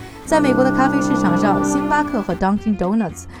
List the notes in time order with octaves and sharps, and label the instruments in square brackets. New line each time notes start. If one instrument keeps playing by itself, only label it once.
[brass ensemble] C2 G3 [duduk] D4